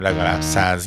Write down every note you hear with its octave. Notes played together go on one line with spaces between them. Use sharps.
D#2